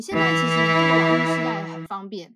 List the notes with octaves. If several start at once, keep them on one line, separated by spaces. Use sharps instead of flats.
E3 E4